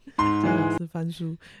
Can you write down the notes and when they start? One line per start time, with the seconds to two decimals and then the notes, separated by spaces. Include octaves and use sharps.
0.18 G#2 C6
0.43 E3 G#3